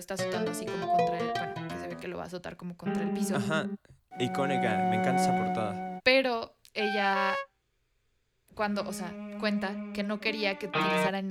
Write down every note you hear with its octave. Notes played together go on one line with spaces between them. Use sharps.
F#3
A3
D4
G3
F4
B4
A#3
G4
E3
F2
E2
G3 G#3 G4
F#3 F#5
G5
C#5
G#3
D4
D#3 F#3 D#4 E4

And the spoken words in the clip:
está azotando así como contra el, bueno, que se ve que lo va a azotar como contra el piso. Ajá, icónica, me encanta esa portada. Pero ella, cuando, o sea, cuenta que no quería que utilizaran